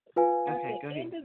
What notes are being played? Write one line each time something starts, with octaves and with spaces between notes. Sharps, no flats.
F4 B4 F5 G#5